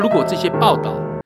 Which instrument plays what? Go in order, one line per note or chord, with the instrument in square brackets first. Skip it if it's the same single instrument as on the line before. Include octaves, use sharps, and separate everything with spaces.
[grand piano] D#5
E1 E5
D#2 D#3 G#3
E1